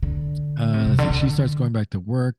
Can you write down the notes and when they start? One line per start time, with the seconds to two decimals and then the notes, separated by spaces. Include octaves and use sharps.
0.02 D3
0.74 C3
0.86 C3
0.99 D3
1.10 D3